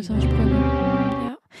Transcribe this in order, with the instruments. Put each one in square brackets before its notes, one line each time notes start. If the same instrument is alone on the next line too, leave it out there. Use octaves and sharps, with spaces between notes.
[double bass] D2 [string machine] B2 C4 G4
[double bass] C#4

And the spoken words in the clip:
Größere Sprünge. Mhm. Ja.